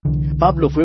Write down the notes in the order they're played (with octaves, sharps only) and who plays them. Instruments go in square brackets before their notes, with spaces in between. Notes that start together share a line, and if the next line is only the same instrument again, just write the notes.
[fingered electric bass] C2 D3 E3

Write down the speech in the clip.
Pablo fue